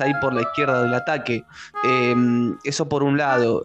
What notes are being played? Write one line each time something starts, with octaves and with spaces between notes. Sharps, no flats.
G#5
F5
D5
E5
E5
F5
G#4
D4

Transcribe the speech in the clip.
ahí por la izquierda del ataque. Em, eso por un lado.